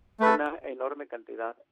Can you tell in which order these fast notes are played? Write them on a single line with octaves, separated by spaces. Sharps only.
A3 B4 A4